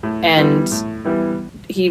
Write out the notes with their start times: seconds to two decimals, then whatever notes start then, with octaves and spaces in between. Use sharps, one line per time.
0.03 A2
0.37 E3 G3 B3 E4
0.72 A2
1.04 E3 G3 B3 E4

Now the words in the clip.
and he